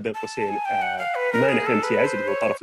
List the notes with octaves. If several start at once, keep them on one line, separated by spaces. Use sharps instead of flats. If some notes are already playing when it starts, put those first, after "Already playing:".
A5
A5
G#5
G5
F#5
F5
B4
A#4
G#4
A4
B4
C5
C#5